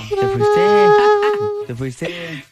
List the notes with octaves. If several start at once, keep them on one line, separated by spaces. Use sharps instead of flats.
G#4
G4
G#4